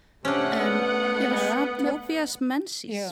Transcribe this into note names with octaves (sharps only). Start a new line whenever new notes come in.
C3 A3 C#4 D4 F#5
B3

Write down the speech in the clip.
en Ég veið það, Tobias Menzies.